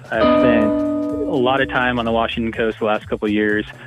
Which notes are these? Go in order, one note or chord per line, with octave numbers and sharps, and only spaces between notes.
B3 D4 B4 D#5